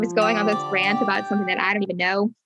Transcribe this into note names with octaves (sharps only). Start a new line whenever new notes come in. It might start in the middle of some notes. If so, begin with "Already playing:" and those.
Already playing: F3
G4
D3 D5
G4
G5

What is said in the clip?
was going on this rant about something that I don't even know.